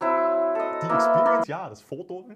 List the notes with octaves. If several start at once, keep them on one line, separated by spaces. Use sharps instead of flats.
F#3 C4 E4
A4 D#5
A#3 B3 E4
A#3